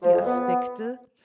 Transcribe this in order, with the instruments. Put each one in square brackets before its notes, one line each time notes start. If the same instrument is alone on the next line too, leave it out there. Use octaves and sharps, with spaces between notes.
[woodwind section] F3
F2
B3